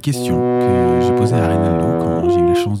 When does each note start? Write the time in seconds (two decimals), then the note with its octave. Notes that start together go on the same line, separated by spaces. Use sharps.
0.13 B2
1.29 E2
2.23 F4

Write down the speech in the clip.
question que j'ai posée à Reynaldo quand j'ai eu la chance